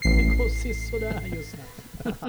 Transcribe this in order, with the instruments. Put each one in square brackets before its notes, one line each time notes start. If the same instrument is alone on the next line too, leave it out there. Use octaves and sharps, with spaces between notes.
[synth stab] A1 C7